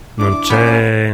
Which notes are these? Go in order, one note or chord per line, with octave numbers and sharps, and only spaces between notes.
D4 E4 D6
A#3 B3 C#4 C5